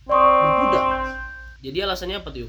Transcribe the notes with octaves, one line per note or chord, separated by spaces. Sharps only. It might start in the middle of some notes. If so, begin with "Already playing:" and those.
C4 D5 C#6 D#6
G6